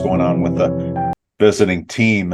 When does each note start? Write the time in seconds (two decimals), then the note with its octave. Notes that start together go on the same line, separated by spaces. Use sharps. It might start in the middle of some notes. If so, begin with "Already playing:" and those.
Already playing: F2 C3 E3 C#5 E5
0.12 F2 C3 E3
0.56 C#5
0.96 G5